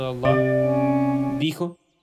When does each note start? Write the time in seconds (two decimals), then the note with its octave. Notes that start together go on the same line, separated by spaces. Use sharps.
0.25 C3 D5
0.64 C#4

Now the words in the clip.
de Allah? Dijo: